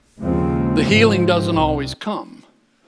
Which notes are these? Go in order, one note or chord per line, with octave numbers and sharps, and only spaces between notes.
D#2 C#3 F3 G#3 C4
G#2 F3 C4
C2 C3